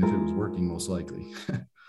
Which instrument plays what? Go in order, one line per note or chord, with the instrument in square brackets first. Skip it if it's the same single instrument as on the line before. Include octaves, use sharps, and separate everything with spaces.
[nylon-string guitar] G#3 E4 F4 A#4